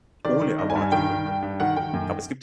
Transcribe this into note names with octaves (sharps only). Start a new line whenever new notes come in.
D#3 D5
D#3
G2 D#5
G#5
G2
G#5
D#3 G5
D#3
G2
G2
D#3 F#5
D#3 G5
F#2